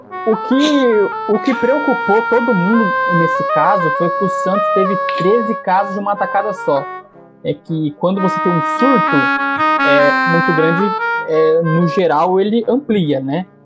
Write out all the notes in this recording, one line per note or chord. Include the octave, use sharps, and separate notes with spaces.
F#4
A4
C5
C5
A#4
A4
F#4
A#4
C5
C#5
D#5
C#5
C5
C#5
D#5
C#5
C#5
C5
C#5
A#4
F#4
D#4
D#4
C#4
C#4
D#4
C#4
C4
C#4
A4
A#4
C#5
C5
C#5